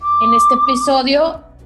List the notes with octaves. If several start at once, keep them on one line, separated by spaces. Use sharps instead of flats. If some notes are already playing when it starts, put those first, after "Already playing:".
D6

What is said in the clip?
En este episodio